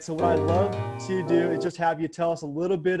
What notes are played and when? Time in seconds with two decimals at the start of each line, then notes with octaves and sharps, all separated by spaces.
0.18 F#2 C4 D#4 G4 A#4
0.37 G2
0.48 G2
0.55 G#2
0.72 A#2
1.26 G3 C4 E4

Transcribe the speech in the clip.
So what I'd love to do is just have you tell us a little bit